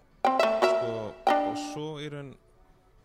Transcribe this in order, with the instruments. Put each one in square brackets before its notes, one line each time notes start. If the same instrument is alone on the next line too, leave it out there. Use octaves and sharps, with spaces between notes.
[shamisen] C4 G5
A3 E5
F#4 A#4 E5
D4 D#5 G5